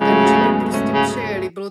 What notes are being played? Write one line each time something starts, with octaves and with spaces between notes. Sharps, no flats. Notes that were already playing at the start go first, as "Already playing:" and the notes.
Already playing: C#3 F3 G#3
F#3 A3
F#3 A3
G#3 B3
A3 C#4
C#3